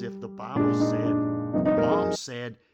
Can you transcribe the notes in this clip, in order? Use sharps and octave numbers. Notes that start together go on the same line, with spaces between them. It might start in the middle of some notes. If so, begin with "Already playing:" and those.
Already playing: G3
A#2 G#3 D4
D#4
D4
F2 C3 G3 A#3 D#4
D#4
A#4
G#4